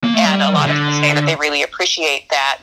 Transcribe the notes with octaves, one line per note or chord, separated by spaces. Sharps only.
A#3
A3
G3
C#3
D3